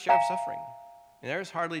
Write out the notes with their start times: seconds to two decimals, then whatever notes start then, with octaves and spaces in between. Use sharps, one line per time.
0.09 E5 F5 G#5 A#5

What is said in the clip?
share of suffering. And there's hardly